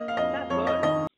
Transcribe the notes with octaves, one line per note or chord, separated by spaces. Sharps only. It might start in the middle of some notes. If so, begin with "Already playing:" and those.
Already playing: A#3 D#5
F5
F2 D#5
F2 C#5
D#5
D#3 D#5